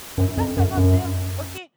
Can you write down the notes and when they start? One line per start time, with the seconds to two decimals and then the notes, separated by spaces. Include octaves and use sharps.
0.18 F#2
0.37 F2
0.57 F#2
0.77 F#2